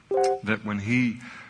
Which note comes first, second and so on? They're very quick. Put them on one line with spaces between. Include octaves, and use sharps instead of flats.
G4 C5 F#5